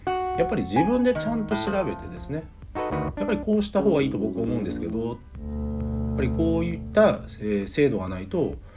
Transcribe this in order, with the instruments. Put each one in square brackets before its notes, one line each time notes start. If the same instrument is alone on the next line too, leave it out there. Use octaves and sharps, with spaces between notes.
[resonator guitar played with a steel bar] F#4
G#5
D#3
A2
F3
[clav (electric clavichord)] D#4 F#4 A4 B4 D#5
D2 D#3 F#4 B4
D4
[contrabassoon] C#3
G#2
F#2
F#2
G#2
A#1
A2
[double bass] D2 B2